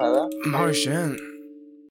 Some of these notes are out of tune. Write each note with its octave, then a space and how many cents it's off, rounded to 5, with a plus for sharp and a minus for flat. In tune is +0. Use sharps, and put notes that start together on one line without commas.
D#4 +0 C#5 +0
D4 +0 A4 +15 C#5 -15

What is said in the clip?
avant. Martian.